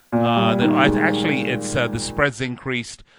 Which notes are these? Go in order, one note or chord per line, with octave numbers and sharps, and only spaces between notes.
A#2
G3
D#3
G#3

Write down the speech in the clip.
Uh, the, actually, it's uh, the spread's increased.